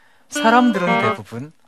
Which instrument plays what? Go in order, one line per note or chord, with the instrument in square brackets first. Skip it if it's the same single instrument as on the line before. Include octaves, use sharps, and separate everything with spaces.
[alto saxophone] D4
C5
[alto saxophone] G3 [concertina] A#3
[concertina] A3 G#4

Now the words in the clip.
사람들은 대부분